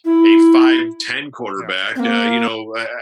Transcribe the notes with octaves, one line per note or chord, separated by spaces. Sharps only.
E4
C4
A#3